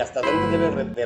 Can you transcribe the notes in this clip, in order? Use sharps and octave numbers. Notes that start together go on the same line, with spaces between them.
G1 F#3 A3 E4 B4 C5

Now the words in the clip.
hasta dónde debe de